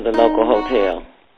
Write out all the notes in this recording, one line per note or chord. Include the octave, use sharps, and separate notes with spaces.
D#4
F#4